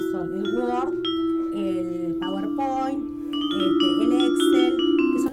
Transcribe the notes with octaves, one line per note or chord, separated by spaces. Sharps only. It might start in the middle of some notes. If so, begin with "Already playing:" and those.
Already playing: E4 F#4
F4
E4
D4
D4
D#4
F4
E4
D4
F4
E4 F#4
F4
E4
D4
C4